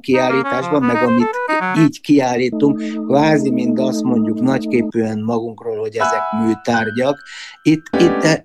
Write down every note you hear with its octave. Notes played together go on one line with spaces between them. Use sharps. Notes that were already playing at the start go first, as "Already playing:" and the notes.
D#4
A#3
C#4
F3
B3
D#4
C5
A4
B4
D#4
F#3
A3
A3 D#4
E5 F#5 G#5 B5 E6 F#6
F#6 G6
G#3 A3 B3 C#4 D4 G4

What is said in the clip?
kiállításban, meg amit így kiállítunk, kvázi mind azt mondjuk nagyképűen magunkról, hogy ezek műtárgyak, itt, itt, e,